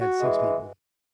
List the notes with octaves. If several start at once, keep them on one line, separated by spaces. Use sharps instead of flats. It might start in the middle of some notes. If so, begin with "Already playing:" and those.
Already playing: F#4
E3 G#3